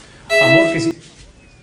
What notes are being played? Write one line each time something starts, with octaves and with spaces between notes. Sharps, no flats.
G#4 E5
E4
E4